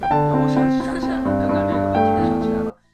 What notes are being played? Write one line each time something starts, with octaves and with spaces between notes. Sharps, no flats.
G5
D3 A5
C4
C4
C4
C4
G2
G2
G2
A3 G5
E2
A3